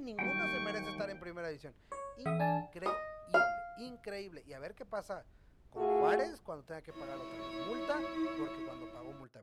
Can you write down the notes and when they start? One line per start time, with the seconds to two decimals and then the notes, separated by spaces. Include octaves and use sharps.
0.19 D#2 F#3 G3 A#3 G5 C#6
1.92 C#5
2.26 E3 E5 D#6
2.39 D4 G#5 A5
2.86 D#5
3.34 F5
5.77 A3 F4 F#4 G#4
6.93 E4 C#5